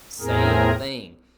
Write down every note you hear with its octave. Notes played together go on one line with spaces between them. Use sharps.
E2 A2 C4 G#4 A#4